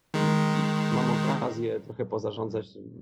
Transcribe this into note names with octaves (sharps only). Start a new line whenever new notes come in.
D#3 G#3